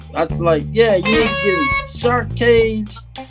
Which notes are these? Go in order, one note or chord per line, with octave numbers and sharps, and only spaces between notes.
C5
D#4
A#3
C#5